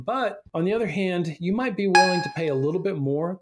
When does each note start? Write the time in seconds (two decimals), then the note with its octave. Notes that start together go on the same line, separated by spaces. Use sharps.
1.95 G#5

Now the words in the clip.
But on the other hand, you might be willing to pay a little bit more